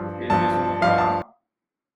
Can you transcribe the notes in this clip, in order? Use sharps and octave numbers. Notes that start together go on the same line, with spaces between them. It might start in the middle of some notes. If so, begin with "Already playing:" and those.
Already playing: G2 F3
G2 F3 A5
G2 F3 F5
A5